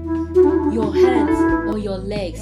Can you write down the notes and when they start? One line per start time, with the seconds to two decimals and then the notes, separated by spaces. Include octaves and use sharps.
0.05 E4
0.35 F#4
0.43 D4
0.50 E4
0.64 D4
0.79 D4
0.94 F#4
1.04 E4
1.15 D4
1.26 E4